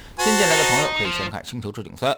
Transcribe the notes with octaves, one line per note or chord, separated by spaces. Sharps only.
F#4 C5 A5
D#4
F3